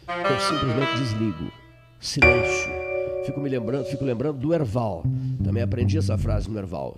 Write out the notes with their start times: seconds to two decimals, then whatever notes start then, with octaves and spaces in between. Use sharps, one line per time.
0.09 F3
0.24 G3
0.50 D#5
0.68 D#3
0.81 E4
2.22 F#4 C#5 D5 D7
5.04 C3
5.40 G2
5.81 G2
6.19 F#1